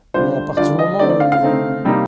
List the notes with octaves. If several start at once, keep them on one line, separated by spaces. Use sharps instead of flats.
D3 G3 D4 F4 C5
D3 G3 D4 F4 D5
D#5
D3 A3 C4 D#4 D5
D5
F5
F5
D3 A3 C4 D#4
C3 G3 A#3 D#4